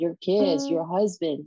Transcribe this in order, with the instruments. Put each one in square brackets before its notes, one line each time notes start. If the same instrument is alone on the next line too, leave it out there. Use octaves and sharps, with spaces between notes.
[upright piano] C#4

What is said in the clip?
your kids, your husband,